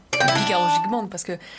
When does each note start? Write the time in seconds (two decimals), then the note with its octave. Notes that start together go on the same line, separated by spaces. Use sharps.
0.13 D5
0.20 G5
0.28 E4
0.35 D4